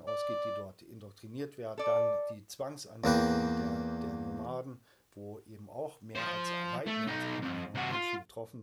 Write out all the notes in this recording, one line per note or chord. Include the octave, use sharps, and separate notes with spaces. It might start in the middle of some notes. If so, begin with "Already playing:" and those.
D5
A4 D5
E2 A#3 B4 G5
F3 C5
A3
B1 D#4
F2
C3 F#4
F4